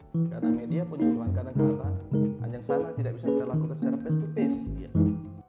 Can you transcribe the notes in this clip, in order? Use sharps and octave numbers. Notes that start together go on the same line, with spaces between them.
E3
A#3 D#4
E3
A#3 D#4
F#2
C#3 G#3 D#4 A#4
F#2
C#3 G#3 D#4 A#4
A#2
A#3 C#4 G#4 B4
A#2
A#3 C#4 G#4 B4
D#3
A#3 C#4
D#3
A#3 C#4
G#1
F#2 E3 G#3 D#4